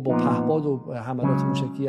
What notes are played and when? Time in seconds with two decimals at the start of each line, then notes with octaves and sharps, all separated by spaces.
0.08 A#2 F3 B3 D#4
1.22 C#2 C#3 F#3 C#4